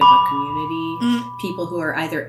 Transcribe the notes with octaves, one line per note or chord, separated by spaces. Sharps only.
B5 D6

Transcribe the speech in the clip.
of a community, Mm. people who are either